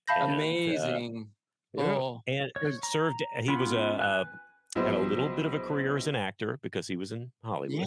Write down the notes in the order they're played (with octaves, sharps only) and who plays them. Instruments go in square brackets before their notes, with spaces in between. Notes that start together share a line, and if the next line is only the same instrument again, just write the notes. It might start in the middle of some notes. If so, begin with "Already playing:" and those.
[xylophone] E5 F5 A5 B5 G6 A#6
[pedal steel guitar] C#5
A#5
B3 C#4 F4 B5
B4 G#5 F#6
[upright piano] A#1 F#3 G#3 B3 E4 C5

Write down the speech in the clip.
And, uh, Amazing. oh, and served. He was a, a, had a little bit of a career as an actor because he was in Hollywood.